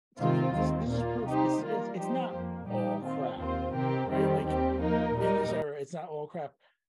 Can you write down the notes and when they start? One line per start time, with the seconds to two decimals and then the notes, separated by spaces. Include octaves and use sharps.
0.19 C3 D#3 C4 F4
0.55 D#2 D#3 C4
0.90 A#2 A#3 F4
1.26 C3 G3 D#4 G4 C5
1.62 D#3 G3 A#3 F4 A#4
1.96 F3 D#4 G4 C5
2.33 F2 F3 A#3
2.67 A#2 G3 D#4 G4
3.04 D#3 C4 F4
3.39 D#2 D#3 C4 F4 C5
3.74 C3 D#3 C4 G4 A#4
4.10 F2 D#3 G3 C4 G4
4.45 D#2 D#3 G3 C4 G4
4.81 F3 A#3 D#4 A#4
5.16 A#2 G3 D#4 A#4